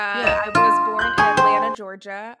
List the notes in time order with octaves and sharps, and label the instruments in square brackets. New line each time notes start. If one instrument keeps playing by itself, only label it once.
[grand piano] D#5 E7
[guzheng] F4
[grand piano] F#6 G6
[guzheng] G#4 [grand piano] G#5 C#6 G6
[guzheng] C5 [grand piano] G5